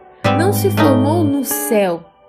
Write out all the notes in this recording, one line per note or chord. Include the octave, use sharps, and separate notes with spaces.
G#2 G3 B3 C4
A3 C#4 D#4
D4 G#4